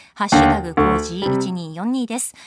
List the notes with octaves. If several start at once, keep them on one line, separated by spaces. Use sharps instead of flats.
D#2 D3
D2
C3 G3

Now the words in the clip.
ハッシュタグ cozy1242です。